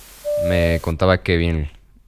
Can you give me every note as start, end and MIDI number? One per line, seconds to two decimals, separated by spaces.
0.25 0.75 74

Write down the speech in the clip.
me contaba Kevin